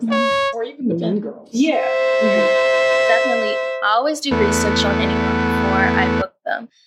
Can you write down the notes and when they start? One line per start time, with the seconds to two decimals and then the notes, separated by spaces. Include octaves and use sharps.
0.11 C#5
1.75 C5 E5
4.31 E2 A3 B3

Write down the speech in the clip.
something? Or even the mean girls. Yeah. Yeah. Mhm. Definitely. I always do research on anyone before I book them.